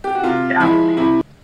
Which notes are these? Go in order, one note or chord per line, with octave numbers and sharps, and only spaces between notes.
G4
F#4
C3 F4
F3 G#3 E4
C3 E4